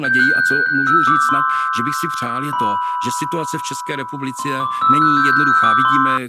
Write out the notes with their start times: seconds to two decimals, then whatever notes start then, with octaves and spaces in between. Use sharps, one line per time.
0.04 G6
0.19 F#6
0.35 F#6
0.51 F#6
0.66 F#6
0.87 E6
1.07 D6
1.29 C6
2.53 B5
4.39 C6
4.60 D6
4.81 E6
5.02 F#6
5.17 G6
5.33 F#6
5.48 E6
5.64 D6
5.85 C6